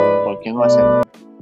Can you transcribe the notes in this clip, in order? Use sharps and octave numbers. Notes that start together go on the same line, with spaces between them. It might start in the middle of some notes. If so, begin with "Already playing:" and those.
Already playing: G#2 F3 G#3 B4 D5
B2 A3 B4 D5